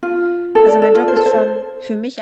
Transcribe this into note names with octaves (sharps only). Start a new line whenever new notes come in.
F4
A4
D5
A4
F4
C5
A4
C5